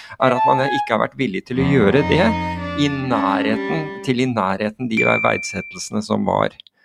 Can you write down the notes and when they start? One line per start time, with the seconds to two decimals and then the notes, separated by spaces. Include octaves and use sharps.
0.20 E5
0.34 A5
0.56 G#5
1.53 E2 F3
1.93 F2 D#4
2.60 D4
3.08 C#4 D4
3.49 G3
4.97 D7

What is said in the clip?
er at man ikke har vært villig til å gjøre det i nærheten, til i nærheten de verdsettelsene som var.